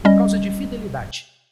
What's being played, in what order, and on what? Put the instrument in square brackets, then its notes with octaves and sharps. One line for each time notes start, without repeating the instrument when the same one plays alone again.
[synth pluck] G3 C#4 D#5